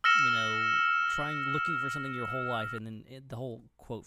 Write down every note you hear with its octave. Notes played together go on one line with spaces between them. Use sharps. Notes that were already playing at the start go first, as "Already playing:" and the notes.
E6 F6 A#6 C#7 E7